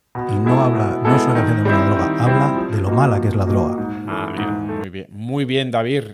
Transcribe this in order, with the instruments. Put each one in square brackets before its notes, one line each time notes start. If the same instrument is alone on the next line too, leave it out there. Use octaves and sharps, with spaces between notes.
[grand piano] B2
G#3 B3 E4 A4
B2
G#3 B3 E4 A4
D#3
G3 C4 E4
D#3
G3 C4 E4
F3
A#3 D#4 F#4
F3
A#3 D#4 F#4
G#2
E3 A3
G#2
A3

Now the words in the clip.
Y no habla, no es una canción de amor a la droga, habla de lo mala que es la droga. Ah, amigo. Ah, muy bien, muy bien, David.